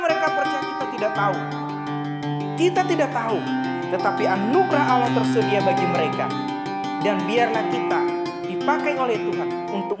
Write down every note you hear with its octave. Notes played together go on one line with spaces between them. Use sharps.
G4
G4
D#4
G4
G#3
G4
D3
D4
D4
G3
D3
D3
D3
G3
D3
D4
G3
D4
C3
C4
F3
F3
G4
C3
C4
G4
C3
C4
C3
C3
G3
G3
G#4
G3
G3
D4
G3
G3
D4
D4
G3
G3
F3
F3
F4
F4
F4
F3
C4
F4
F3
F3
F3
F4
A#4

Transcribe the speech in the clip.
mereka percaya kita tidak tahu. Kita tidak tahu, tetapi anugerah Allah tersedia bagi mereka. Dan biarlah kita dipakai oleh Tuhan untuk